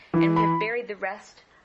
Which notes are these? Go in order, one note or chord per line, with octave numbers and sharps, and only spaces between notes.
E3
B5